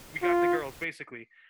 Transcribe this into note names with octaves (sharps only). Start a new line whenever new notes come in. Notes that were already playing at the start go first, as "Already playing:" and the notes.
F4